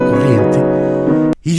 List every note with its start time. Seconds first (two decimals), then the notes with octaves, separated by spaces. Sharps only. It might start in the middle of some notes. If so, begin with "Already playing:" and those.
Already playing: C#3 F#3 B3 D#4 B4
0.13 C#4 C#5
0.37 C#3 F#3 B3 D#4
1.07 D#3 B3 D#4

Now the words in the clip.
corriente, y